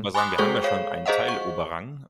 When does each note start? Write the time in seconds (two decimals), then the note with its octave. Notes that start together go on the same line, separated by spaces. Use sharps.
0.15 G#5 B5 C6 D6 D#6 F#6
0.38 G#3 G#4 A4 C5 C#6 G7
0.64 C#5 F5
1.06 G#4 C5 D#5 F5 F#5
1.28 C#6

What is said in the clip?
aber sagen, wir haben ja schon einen Teil Oberrang.